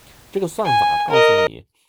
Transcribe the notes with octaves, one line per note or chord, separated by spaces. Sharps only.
G#5
A#4 D#5